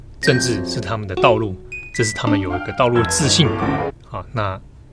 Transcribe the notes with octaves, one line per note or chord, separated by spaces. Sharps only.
F2 C3 F#3 G6 A#6
F#4
D#7
B6
D4
F5 G5 F6
F1 A5 E6 G#6
G1 D#2 D#4 E7 F7
B1 A2 A4 D6
A1 D2 E3 C4 D6
D4 G#4 B4 F5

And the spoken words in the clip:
政治是他们的道路，这是他们有一个道路自信。啊，那